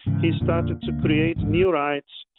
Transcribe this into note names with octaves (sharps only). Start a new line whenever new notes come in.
G#2 C#3 E3
F2 A#2 D3
D2 A#3
G#1 C3 G3 B3
D1 A1 G#2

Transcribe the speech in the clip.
he started to create new rights.